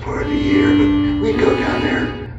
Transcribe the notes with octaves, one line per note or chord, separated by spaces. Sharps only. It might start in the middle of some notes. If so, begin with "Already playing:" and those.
G2 D4
B3 F#4 G#4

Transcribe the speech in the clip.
part of the year. But we'd go down there